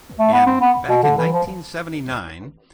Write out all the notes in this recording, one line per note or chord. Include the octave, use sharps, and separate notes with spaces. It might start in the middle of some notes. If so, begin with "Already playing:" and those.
A3
B3
C4
B3
B2
D3
E3
F3